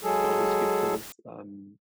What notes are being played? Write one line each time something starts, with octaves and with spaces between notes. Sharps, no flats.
F#3 G#3 G#4 A4